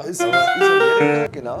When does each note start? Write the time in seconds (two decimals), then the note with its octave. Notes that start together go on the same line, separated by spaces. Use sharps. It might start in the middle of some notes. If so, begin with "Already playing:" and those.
0.20 F4
0.33 F5
0.47 F#5
0.61 G4
0.80 A#4
1.00 D3